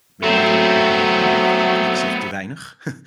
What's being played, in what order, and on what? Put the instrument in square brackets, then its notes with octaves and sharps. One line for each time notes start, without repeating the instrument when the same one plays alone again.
[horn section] F#3 A3 [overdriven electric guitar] B3 C4